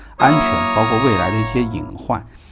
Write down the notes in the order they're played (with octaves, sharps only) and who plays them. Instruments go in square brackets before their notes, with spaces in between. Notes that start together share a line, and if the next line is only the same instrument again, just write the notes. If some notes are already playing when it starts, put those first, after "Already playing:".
[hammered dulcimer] F#3 A#3 E4 [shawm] C#5 [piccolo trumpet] A#5 [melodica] D#6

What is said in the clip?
安全，包括未来的一些隐患。